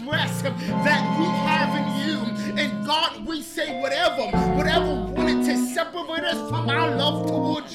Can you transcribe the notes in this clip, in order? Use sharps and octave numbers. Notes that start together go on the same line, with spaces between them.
A#2 D3 F3
C3 F3 G3 G#3 C#4 C6
C5 F5
G#1 D2 F3 F#3 A4 F#5
D#4 F#4 F#5
B3 D#4 F#4
D4
A3
A#2
A#3
D4
F3
D#4
D#4
C4